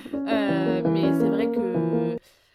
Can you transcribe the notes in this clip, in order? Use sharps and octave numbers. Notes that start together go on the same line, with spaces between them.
C#4
C#4
E3
A#3
E3
C#4
A#3
A#3
A#3
E3
A#3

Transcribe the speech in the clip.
Euh, mais c'est vrai que.